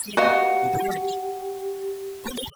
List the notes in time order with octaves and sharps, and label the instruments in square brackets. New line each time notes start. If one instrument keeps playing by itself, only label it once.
[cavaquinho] F#4 [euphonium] G4 [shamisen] B4 D#5 F5